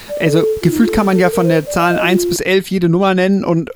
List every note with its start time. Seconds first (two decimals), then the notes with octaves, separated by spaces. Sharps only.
0.09 D5
0.26 A4
0.61 F4
0.70 D#4
0.79 F4
0.88 A4
1.32 A#4
1.44 C5
1.67 D5
1.79 F5
1.91 D#5
2.02 F4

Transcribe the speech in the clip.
also gefühlt kann man ja von der Zahlen 1 bis 11 jede Nummer nennen und